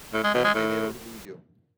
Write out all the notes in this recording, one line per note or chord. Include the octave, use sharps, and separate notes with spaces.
A2
G#3
B2
G#3
A2